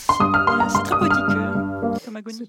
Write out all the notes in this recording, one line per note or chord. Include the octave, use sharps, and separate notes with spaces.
C6
G2 D#6
F6
A#3 C6
A#5
G2 C6
D#6
G2
F6
G2
G2
A#3